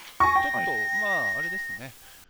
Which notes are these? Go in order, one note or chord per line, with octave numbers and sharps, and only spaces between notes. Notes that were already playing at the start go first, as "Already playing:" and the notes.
G#5 C#6 A#6
G5